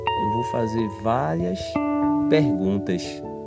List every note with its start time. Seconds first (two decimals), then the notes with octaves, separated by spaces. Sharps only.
0.07 A#5
1.76 D4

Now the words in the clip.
eu vou fazer várias perguntas,